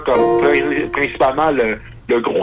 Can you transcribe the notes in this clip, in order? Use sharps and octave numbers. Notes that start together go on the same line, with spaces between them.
F4 A#4